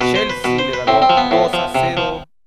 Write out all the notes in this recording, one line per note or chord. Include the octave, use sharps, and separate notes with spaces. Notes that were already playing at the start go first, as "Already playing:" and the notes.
B2 B4
C5
B4
B2 B4
C5
B4
A2 C4
C4
F3
B3
A2
F3
C3
F3